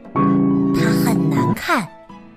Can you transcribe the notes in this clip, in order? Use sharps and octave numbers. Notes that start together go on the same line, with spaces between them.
C#3 E3 G3 C#6
C#3 E3 G3
A#2 B5